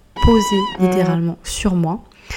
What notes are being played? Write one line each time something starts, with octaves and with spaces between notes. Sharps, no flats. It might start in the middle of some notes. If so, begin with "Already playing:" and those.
B5
F#3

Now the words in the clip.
posé littéralement sur moi.